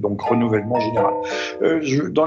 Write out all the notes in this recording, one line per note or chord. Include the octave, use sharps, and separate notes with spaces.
A4 D#5 F5 F#5 G#5 A5
D#5 E5 A#5
D#4 B4 C5 F5 A5
F#4 A4 D5 F5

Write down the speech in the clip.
donc renouvellement général. Dans